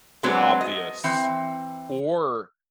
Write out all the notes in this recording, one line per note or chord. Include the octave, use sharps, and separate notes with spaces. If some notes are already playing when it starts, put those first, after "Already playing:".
F#3 G#3 B3 C4 D4
D#5
E3 C4